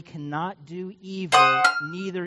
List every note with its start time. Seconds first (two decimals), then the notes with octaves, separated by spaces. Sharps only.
1.32 C5 F#5 D#6
1.64 F6